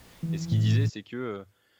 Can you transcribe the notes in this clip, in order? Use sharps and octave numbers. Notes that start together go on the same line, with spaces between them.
E3
A2